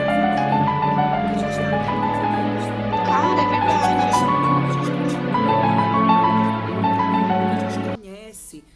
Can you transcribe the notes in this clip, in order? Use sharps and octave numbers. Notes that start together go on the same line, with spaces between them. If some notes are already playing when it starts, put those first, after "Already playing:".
Already playing: F2 C#3 G#3 D4 D5
F5
F#5
G#5
F#2 D3 G#3 D4 A5
B5
A5
F#5
F5
D5
D5
A2 G#3 B3 D4 G#5
B5
A5
A5
G#5
G#5
G#2 F#3 B3 D4 A5
A5
B5
B5
A5
G#5
A5
F#5
G#5
C#3 F3 B3 D4 B5
C#6
C#6
C#6
A2 F3 A3 C#4 B5
A5
G#5
B5
C#6
A5
B5
G#2 F#3 A3 C#4
A5
B5
A5
F#5